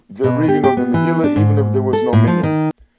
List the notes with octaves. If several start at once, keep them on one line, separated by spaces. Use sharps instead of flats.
B2
G4
G4
B3
E3
D4
G#2
A4
A2
F3
D#3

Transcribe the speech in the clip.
the reading of the Megillah, even if there was no minyan.